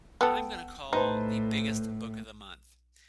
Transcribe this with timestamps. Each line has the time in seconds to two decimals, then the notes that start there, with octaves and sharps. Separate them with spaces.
0.21 B3 A4 F#5 G5 E6
0.93 A2 D#4 B4 C5 A5